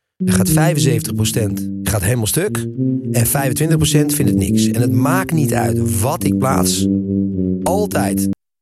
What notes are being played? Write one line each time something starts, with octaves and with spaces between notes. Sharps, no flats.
F#3
D#3
D#3
A2
G2
A#2
C3
A#2
D3
D#3
D3
G2
A2
C3
A#2
G2
F#2
G2
G2
F#2
F#2
G2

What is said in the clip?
dan gaat 75% gaat helemaal stuk. En 25% vindt het niks. En het maakt niet uit wat ik plaats. Altijd